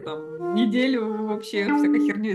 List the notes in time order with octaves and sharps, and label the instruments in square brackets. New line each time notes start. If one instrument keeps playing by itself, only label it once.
[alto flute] A#4
F4
A4
D#4
[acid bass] D4 [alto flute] G#4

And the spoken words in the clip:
там, неделю вообще всякой херней